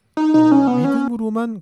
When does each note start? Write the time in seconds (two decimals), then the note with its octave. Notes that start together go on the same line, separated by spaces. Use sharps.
0.17 D#4
0.34 D#4
0.52 C#4
0.67 B3
0.84 C#4